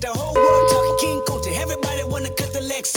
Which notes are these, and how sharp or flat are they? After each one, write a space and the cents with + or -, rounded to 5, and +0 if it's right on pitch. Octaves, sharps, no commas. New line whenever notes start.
A4 +0 C5 +15 B5 +35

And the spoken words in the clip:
the whole world talking. King Kunta, everybody wanna cut the legs